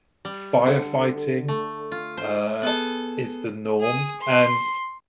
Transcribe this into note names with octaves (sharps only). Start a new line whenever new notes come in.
G3
D3
A3
F4
C5
B3 G#4 A4
G#4 D#6
C6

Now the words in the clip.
firefighting uh, is the norm. And